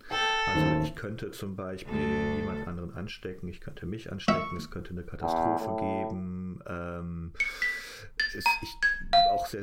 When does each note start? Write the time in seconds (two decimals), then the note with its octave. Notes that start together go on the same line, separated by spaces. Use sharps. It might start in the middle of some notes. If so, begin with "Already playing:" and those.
0.11 A4 G5
0.54 A1 D#2 C5
1.86 D2 A4
4.28 E5 C#6
5.22 E2
5.59 A2
7.40 C#7
7.62 B6
8.20 A6
8.46 A#5
8.83 G#6
9.13 F5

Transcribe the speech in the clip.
Also ich könnte zum Beispiel mhm. jemand anderen anstecken, ich könnte mich anstecken, es könnte eine Katastrophe geben. Ähm, es, ich auch sehr,